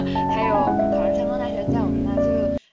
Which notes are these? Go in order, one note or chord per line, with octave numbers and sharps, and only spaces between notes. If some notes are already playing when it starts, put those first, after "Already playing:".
Already playing: F#2 C#3 F#3 C#4
A5
A5
B5
G#5
G#2 E3 G#3 C#4 F#5
E5
D5
D5
E2 C#3 F#3 A3 C#4
D5